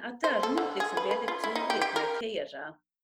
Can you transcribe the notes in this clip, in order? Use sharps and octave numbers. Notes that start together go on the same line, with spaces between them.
C5
A4
D3
G#4
B4
B4
F4
E4
D#4
G4
G4
A#4